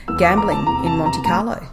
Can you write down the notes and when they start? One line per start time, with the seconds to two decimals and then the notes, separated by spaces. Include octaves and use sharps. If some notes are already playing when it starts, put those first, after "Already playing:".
0.08 E2 E3 E6
0.23 D6
0.37 A#5
0.52 A5
0.66 E2 C3 E3 A#5
0.86 A5
1.06 A#5
1.25 A2 A#5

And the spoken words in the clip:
gambling in Monte Carlo.